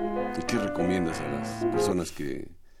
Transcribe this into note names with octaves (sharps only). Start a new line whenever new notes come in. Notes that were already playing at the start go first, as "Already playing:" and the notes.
Already playing: G#3 F4
B3
D4
B3
A2
A2
F4
F3 G#4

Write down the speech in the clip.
¿Y qué recomiendas a las personas que